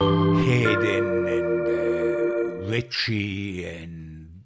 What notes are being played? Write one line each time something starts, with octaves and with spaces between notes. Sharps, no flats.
G2 E3 D4 G4 C6
F4 A#4 D5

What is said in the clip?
Hayden and uh, Ritchie and